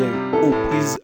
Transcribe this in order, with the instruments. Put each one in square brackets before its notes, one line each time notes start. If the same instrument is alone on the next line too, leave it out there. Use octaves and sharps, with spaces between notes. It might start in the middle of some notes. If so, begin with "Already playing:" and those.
Already playing: [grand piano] G3 F4
C3
[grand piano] E3 [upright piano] A4
[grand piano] A2
A2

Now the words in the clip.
est aux prises